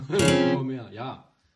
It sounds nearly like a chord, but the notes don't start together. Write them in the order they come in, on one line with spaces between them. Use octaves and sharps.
C#3 C#4 F3 C4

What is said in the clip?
Mit dem Tor mehr, ja.